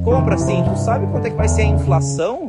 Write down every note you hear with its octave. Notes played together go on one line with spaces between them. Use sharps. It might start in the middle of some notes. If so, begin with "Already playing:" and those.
Already playing: F2
D#3
C3
E3
C3
F3
G2
D3
D3
E2
C#3
C#3